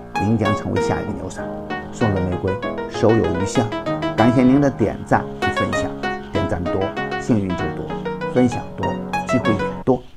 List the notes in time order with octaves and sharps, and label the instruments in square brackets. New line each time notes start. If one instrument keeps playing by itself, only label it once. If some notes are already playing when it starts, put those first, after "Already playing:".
Already playing: [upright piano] A#1
[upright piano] G#2 E3 A#3 [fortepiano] G#5
[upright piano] A#1 [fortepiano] C#5
[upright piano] G#2 E3 A#3 [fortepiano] A#4
[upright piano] E1
D#2 D#3 G#3 D#4
[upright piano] E1 [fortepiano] F#4
[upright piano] D#2 D#3 G#3 D#4 [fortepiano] F#4
[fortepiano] A#4
[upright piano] A#2 [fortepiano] G#4
[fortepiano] B4
[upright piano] G#3 B3 E4 [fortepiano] C#5
[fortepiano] A#4
[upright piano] A#2 [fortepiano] G#4
[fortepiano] F#4
[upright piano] G#3 B3 E4 [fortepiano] G#4
[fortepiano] B4
A#4
[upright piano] E1 [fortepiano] G#4
[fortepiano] E4
[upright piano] D#2 D#3 [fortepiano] D#4
[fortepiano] E4
[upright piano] E1 [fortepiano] E4
[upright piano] D#2 D#3
C#2
C#3 G#3 C#4
[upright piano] C#2 [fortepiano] F#4
[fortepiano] C#5
[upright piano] C#3 G#3 C#4 [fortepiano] D#5
[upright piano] C#2 [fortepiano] F#4
[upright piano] C#3 G#3 [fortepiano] E4
[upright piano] C#2 [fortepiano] D#4
[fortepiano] E4
[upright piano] C#3 G#3 [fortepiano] F#4
[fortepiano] F#4
[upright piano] F#2
[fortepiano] E4
[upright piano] D#3 A#3 [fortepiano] F#4
[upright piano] F#2 [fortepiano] G#4
[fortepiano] A#4
[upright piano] D#3 A#3 [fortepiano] B4
[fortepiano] F#5
[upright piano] F#1 [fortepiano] G#5
[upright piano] F#2 C#3 F#3 B3 [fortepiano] A#5
[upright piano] F#1 [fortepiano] G#5
[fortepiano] E5
[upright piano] F#2 C#3 F#3 B3 [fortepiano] C#5
[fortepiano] B4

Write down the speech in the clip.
您将成为下一个牛散。送人玫瑰，手有余香。感谢您的点赞与分享，点赞多，幸运就多；分享多，机会也多。